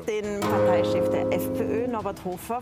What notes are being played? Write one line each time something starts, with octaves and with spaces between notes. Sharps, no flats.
F2 G#2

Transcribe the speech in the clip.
Und den Parteichef der FPÖ, Norbert Hofer.